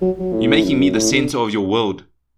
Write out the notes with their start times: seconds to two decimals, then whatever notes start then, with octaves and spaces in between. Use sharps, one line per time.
0.01 F#3
0.19 F#3
0.33 A2
0.64 F#2
0.79 F#2
0.94 A2
1.11 D3